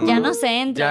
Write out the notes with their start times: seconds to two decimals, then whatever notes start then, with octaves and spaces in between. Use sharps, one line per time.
0.02 E4
0.10 A#3
0.17 A4
0.25 A#4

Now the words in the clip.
¿no? Ya no se entra.